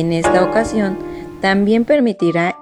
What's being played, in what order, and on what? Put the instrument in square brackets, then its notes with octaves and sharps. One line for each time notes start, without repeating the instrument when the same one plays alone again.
[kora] D#3 G3 D4 [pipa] G#3 C#5 [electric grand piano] F4 G#5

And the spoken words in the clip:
en esta ocasión también permitirá